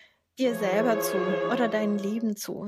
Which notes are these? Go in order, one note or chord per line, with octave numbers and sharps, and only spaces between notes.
E3 F3 G#4 C#5